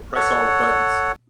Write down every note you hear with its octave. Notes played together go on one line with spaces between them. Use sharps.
A4 C#5 F#5